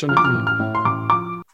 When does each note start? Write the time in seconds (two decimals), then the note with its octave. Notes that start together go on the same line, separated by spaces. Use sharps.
0.09 F3 F6
0.17 D6
0.24 F6
0.34 A1
0.47 F6
0.59 A2
0.75 C6
0.85 A1 D6
1.10 F3 D6